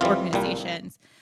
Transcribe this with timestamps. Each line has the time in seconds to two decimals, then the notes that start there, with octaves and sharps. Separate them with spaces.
0.01 F2 E3 G3 F4
0.33 C2 A#2 G3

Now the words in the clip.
organizations